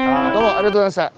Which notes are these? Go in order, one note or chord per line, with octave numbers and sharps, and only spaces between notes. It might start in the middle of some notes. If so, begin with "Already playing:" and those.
Already playing: C4
E4
G4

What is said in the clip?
はい。どうもありがとうございました。